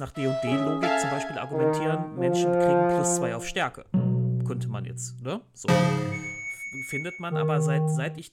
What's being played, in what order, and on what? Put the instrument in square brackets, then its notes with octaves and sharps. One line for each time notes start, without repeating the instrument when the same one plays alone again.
[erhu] E5
[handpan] C#4 G#4
[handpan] A4 [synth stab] E5 F5 A5 [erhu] G#5
[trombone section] D#3
F3
[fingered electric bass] B2 F#3
[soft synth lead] G#2 [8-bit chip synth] C#3 F3
[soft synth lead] C#7
D#3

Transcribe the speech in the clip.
nach D&D-Logik zum Beispiel argumentieren, Menschen kriegen plus zwei auf Stärke. Könnte man jetzt, ne? So. Findet man aber seit, seit ich